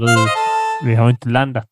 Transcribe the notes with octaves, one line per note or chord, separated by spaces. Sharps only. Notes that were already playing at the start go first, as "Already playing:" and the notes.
F5
C5
D#5
A4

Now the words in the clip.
du, vi har inte landat.